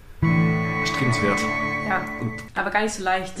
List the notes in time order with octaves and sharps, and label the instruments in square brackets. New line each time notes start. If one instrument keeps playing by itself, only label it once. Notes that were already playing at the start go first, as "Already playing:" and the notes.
[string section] A2 D3 [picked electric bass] E3 [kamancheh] C#6 [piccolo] B6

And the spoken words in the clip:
erstrebenswert. Ja, Und, aber gar nicht so leicht.